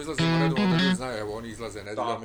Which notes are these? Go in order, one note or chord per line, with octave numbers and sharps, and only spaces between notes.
E3
G#3
F#3
E3
F#3